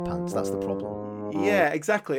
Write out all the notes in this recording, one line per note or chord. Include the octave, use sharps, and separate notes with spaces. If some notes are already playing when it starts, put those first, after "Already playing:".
Already playing: F3
G2
G#2
G2